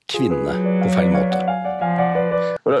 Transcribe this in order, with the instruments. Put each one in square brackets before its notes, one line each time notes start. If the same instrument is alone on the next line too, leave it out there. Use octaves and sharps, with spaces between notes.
[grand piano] F4 G#4
G#4 B4
[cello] F#3
[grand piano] B4 D5
C#5 F5
B4 D5
C#5 F5
D5 F#5
F5 G#5
D5 F#5
[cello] F3 [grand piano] F5 G#5
[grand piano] D5 F#5
B4 D5
B4 D5